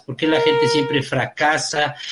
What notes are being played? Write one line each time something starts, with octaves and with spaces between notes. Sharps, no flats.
A#4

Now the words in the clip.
¿Por qué la gente siempre fracasa?